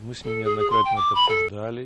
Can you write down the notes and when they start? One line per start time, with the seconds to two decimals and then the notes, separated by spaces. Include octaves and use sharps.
0.25 A4
0.44 G#4
0.59 G#4
0.70 C6
0.85 G5
0.97 D6
1.15 B5
1.29 A4